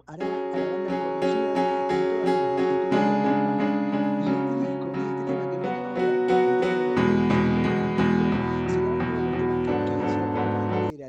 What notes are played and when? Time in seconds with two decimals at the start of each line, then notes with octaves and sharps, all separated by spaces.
0.20 F#3 C#4 G#4
0.54 F#3 C#4 G#4
0.88 F#3 C#4 G#4
1.22 F#3 C#4 G#4
1.55 F#3 C#4 G#4
1.89 F#3 C#4 G#4
2.24 F#3 C#4 G#4
2.57 F#3 C#4 G#4
2.91 C#3 G#3 D4 G#4
3.24 C#3 G#3 D4 G#4
3.59 C#3 G#3 D4 G#4
3.92 C#3 G#3 D4 G#4
4.26 C#3 F#3 C#4
4.60 C#3 F#3 C#4
4.94 C#3 F#3 C#4
5.27 C#3 F#3 C#4
5.61 F#3 B3 F#4
5.95 F#3 B3 F#4
6.28 F#3 B3 F#4
6.62 F#3 B3 F#4
6.96 E2 B2 G#3
7.30 E2 B2 G#3
7.64 E2 B2 G#3
7.98 E2 B2 G#3
8.32 E2 B2 F#3
8.66 E2 B2 F#3
9.00 E2 B2 F#3
9.33 E2 B2 F#3
9.67 G#2 F#3 B3 D4 A4
10.00 G#2 F#3 B3 D4 A4
10.34 G#2 F#3 B3 D4 A4
10.69 F#3 B3 D4 A4